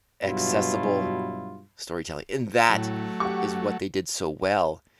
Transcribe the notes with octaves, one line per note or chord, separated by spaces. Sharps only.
G2 B2 F#3 E4 F4
A2 F#3 A3
G4 F#5 C#6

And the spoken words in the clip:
accessible storytelling. And that is what they did so well